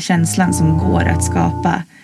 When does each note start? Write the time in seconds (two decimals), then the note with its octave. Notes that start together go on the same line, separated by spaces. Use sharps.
0.12 G#2
0.45 F2 A#2 D4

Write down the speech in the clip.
känslan som går att skapa